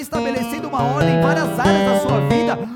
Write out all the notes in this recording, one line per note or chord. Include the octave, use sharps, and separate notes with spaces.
A#3
A#3
C#3
C#3
E3
G3
C#3
G3
D4
C#3
A#3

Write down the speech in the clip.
estabelecendo uma ordem em várias áreas da sua vida,